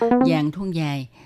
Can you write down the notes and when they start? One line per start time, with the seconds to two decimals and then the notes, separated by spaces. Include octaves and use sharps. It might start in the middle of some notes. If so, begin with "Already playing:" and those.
0.01 A#3
0.11 B3
0.21 C4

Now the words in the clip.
dạng thuôn dài,